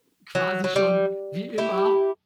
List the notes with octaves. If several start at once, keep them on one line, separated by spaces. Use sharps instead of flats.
F#3
F#3
G3
E4 G4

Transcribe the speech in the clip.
quasi schon wie immer